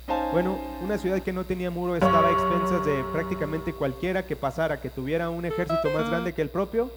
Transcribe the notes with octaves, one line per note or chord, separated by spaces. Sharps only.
C#4 D#4 C5 F5 G#5 A5
F#2 G4 C#5 F5 C#6
A4
E5
C5
A#3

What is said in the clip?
Bueno, una ciudad que no tenía muro estaba a expensas de prácticamente cualquiera que pasara, que tuviera un ejército más grande que el propio,